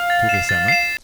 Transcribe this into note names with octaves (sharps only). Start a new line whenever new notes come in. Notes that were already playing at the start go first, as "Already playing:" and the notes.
Already playing: F5
A6
C7 E7
A6
C7 E7